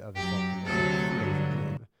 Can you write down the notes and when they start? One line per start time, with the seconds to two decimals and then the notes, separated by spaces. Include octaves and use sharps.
0.16 F#2 F#3 G4
0.65 D2 C3 F#3 A4
1.15 G2 D3 F#3